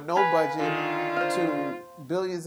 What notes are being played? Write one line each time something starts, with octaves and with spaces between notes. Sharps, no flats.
B4 F5 G#5 B5
D3 D#3 F4
C5 F5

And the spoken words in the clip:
no budget to billions